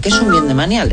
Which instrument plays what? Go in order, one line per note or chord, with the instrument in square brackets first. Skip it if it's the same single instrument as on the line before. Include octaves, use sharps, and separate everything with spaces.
[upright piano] A3 C4 [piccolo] F6
[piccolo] F6
D#6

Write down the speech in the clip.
¿Qué es un bien de manial?